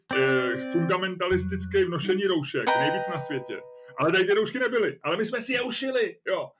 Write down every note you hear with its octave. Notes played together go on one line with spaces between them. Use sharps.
C4 D5
F2 F#3 G3 F#6
G3 D#4 F#4
B4 D#5 G5 A#5